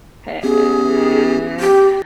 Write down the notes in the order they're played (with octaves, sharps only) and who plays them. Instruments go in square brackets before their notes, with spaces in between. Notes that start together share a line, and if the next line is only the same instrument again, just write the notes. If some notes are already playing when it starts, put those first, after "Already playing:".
[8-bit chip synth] B3 C#4 G4 [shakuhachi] G#4
[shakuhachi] G4